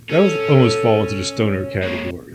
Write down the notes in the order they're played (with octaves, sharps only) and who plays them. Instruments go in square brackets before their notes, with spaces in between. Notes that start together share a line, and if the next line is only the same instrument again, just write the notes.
[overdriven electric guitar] C#4 [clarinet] A4
[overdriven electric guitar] G#3 A#3 [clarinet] C#5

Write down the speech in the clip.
That would almost fall into the stoner category.